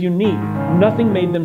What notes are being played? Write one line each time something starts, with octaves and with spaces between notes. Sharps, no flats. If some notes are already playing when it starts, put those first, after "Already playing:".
G#2
D#3
C#3
A#2
F3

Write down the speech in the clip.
unique, nothing made them